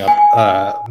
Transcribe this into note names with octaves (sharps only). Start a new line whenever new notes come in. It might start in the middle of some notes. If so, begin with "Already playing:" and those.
G#5